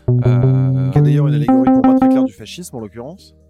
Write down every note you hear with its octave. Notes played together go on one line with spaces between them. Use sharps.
B2
B2
C3
D3
C4
C4
C4
C4